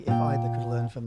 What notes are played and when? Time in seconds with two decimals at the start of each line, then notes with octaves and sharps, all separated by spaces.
0.07 A#2 G5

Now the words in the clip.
if either could learn from